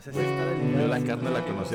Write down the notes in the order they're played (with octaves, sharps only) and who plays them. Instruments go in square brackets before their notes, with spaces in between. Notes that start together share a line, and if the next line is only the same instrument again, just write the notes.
[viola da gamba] C#3 E3 F#4
B2 D3 B3
E3 F3